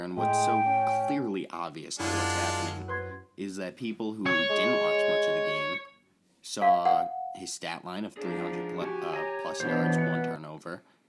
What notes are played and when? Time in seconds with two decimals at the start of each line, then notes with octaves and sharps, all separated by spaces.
0.17 A2 G#3 G5
0.66 C#4
1.99 F#2 G#3 D4 E4 F4 D#7
2.88 B4 C6 G#6
4.26 C#5
4.50 G#3
6.62 F5
6.85 F#5
8.17 F3 D4 G#4 C5
8.82 F#4 G4 G#5
9.13 C#5 G#5 A#5
9.60 B2 E3 B3 D4 C5
9.98 B4 F#5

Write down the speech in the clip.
and what's so clearly obvious to what's happening is that people who didn't watch much of the game saw his stat line of 300 plus, uh, plus yards, one turnover,